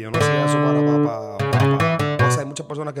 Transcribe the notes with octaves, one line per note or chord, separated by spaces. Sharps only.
E3
D3
C#3
B2
C#3
E3
D3
B2